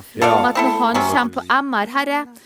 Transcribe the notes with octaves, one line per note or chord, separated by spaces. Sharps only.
F4 A4 D5 F5
C4 E4 A4
C3 F#3 C#4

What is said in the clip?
Ja. om at når han kommer på MR, Herre,